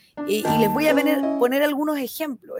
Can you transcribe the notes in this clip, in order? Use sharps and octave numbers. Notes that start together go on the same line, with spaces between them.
D4
D#2 D#3 A5
C#4 B4
E4 D#5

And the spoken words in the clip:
y les voy a poner, algunos ejemplos.